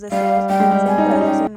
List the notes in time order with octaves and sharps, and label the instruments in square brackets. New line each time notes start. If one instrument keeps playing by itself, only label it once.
[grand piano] G3 [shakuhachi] F5
[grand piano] G3 [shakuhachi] G5
[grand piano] G#3
G3
[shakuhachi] G#5
[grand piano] D#4
C#4
D#4
[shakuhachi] G5